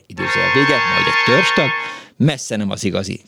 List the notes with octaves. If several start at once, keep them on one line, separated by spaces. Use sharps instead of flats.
C4 A#4 C5 G#5 A5 C#6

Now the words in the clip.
Idézőjel vége, majd egy törstag, messze nem az igazi.